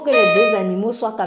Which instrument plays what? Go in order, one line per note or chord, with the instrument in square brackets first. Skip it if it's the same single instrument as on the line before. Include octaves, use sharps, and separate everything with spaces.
[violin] D#5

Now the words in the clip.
que les deux animaux soient quand